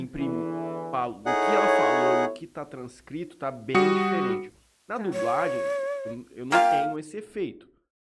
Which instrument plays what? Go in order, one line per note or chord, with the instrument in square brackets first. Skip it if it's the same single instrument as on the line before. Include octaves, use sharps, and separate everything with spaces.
[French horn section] E2 D3 E3
[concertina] D#4 G#4 F#5 [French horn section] E4 A4 C#5
[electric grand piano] G3 F#4 D#6 C#7
[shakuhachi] C#5
[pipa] A#3 F4 F5 [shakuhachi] G5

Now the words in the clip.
imprime, fala, o que ela falou e o que tá transcrito tá bem diferente. Na Tá. dublagem, eu, eu não tenho esse efeito.